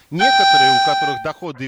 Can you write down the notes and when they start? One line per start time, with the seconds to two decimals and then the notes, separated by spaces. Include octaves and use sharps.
0.20 G5